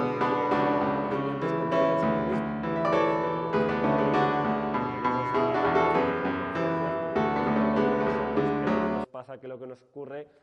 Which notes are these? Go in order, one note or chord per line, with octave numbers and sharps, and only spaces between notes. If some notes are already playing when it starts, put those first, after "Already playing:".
Already playing: B2 D3 G#3 B3
B2 B3 D4
C#2 D4 F#4
C#2
C#3
E3
E3 C#4 E4
D2
D2
E3
E5
D5
E3 A4 C#5
E3
D2 G#4 B4
B3 D4
D3 A3 C#4
G#3 B3
D3 D4 F#4
D2
B2
B2
B2 E4 G#4
D4 F#4
E2
F#4 A4
F#2 G#4 B4
F#2
E3
E3
D2 F#4 A4
B3 D4
D2
A3 C#4
D3 G#3 B3
A3
D2 G#3
D3 G#3
D2 F#3